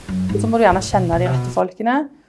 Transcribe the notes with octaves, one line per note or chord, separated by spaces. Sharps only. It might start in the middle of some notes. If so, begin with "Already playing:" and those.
F#2
G#2
A2
B2
B2
C3
B2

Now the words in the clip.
så må du gjerne kjenne de rette folkene.